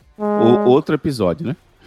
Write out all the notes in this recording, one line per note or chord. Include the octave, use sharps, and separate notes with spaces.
G#3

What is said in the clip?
outro episódio, né?